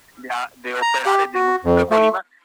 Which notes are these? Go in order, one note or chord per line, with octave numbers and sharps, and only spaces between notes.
A#5
G4
F#4
F2
A3